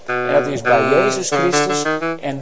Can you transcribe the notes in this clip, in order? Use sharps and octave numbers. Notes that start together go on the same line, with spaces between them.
B2
B2
C3
D3
C#3
D3
D3
D#3
E3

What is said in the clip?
En dat is bij Jezus Christus en